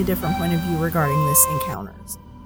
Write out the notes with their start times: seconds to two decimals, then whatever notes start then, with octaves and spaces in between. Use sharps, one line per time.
0.23 G5
1.00 C5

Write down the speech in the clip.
a different point of view regarding this encounters.